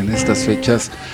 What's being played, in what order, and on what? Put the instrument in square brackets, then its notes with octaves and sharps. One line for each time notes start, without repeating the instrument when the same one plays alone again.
[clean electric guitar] C4